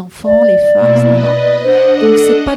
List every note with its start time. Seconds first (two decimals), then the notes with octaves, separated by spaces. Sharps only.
0.25 D5
0.77 B2 A#3 E4
1.09 B4 D#5
1.63 D4 C5 D#5 F#5
2.00 A4